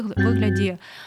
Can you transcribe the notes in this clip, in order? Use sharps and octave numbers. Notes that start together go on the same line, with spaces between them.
G2 G3 C4 F#4 G6 A6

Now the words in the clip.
вигляді